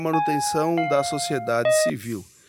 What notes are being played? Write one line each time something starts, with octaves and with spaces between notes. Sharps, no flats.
G#5
F5
D#5